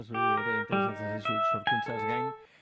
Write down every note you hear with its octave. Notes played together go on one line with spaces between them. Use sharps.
G4
A#4
G3
D#4
E5
G#5
A4